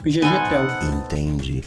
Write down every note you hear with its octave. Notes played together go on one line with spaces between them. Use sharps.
B3 D#4 A4 C5 F#5 G#5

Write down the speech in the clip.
GGTEL. Entendi.